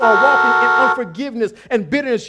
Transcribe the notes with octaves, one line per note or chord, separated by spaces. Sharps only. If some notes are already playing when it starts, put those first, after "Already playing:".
F#4 A4 A#4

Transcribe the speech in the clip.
are walking in unforgiveness and bitterness.